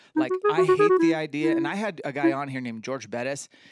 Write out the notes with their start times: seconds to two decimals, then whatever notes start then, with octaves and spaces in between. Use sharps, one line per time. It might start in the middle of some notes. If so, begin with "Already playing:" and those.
0.16 D#4
0.30 F#4
0.44 G#4
0.57 F#4
0.68 F#4
0.79 G#4
0.89 F#4
0.99 E4
1.41 E4
2.23 E4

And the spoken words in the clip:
like I hate the idea. And I had a guy on here named George Bettis,